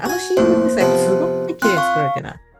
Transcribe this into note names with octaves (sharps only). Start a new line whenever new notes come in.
F#4 G#5
F2 A2 A#3 C5
C3 F3 B3 C5
C4 F4 F#6
F5 C#6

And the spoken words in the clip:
あの CM ってさ、やっぱすごい綺麗に作られてない？